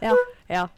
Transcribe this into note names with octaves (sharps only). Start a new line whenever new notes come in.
B4